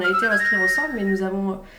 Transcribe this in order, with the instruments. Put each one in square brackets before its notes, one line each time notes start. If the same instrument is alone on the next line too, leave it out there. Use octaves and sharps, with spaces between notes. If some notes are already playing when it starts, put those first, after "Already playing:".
[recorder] F6
E6
G6
G#6
A#6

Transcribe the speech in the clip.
a été inscrits ensemble, mais nous avons euh,